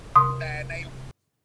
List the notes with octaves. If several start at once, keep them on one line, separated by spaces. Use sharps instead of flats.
C3 C6 D#6